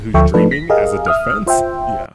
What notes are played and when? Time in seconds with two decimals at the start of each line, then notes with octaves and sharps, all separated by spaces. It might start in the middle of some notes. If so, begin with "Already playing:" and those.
0.14 D2 F3 A4 E5 G5 C#6
0.34 F3 A3 D4 D#4 A4 B4
0.51 A#6 B6
0.70 G4 G#4 A#4 D#5 F5
1.06 E5 D#6 F6
1.46 F4 C5 E5 G5